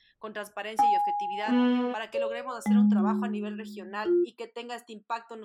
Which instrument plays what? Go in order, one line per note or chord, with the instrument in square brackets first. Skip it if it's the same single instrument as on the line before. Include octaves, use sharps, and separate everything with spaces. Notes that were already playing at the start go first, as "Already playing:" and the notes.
[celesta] G#5
[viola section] B3
[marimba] C#5
G#3
F#4
F4